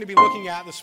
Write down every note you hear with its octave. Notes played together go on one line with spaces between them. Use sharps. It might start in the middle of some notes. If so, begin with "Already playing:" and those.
C6